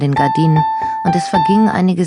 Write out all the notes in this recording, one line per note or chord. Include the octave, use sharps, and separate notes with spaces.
A5
A5
A5
G5
A5